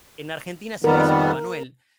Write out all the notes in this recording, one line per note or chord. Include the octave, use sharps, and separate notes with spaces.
F2 D#3 G3 B3 A#4